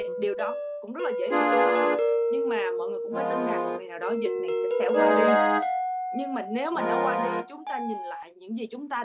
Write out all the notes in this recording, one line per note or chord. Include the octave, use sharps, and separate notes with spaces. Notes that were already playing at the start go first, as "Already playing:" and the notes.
Already playing: B4
D5
B4
A#3 D4 F4 G#4
B4
D5
A#4
F3 G#3 B3 F4
A#4
F#4
A#4
B4
B4
G#3 D#4 G#4 D5
D#5
F#5
F5
F#5
F3 G#3 B3 F4 A#4
G#5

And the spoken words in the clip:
điều đó cũng rất là dễ hiểu thôi. Nhưng mà mọi người cũng phải tin rằng một ngày nào đó dịch này sẽ qua đi. Nhưng mà nếu mà nó qua đi, chúng ta nhìn lại những gì chúng ta